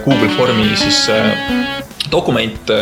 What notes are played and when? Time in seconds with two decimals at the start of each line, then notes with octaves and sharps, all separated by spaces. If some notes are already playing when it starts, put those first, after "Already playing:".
0.11 G3 D4
0.29 F#3
0.46 F#3
0.63 G3
0.80 C#4 D4
1.16 A3
1.49 B3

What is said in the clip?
Google Formi siis äh, dokument,